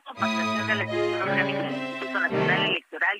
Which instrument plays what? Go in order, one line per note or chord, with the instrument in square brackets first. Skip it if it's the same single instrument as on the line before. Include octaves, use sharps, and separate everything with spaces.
[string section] A2 E4 D#6
F4 G#4 D#5
C#3 G3 G#3
C4 E5
C3 D#3 F#3 G3 A3 A#3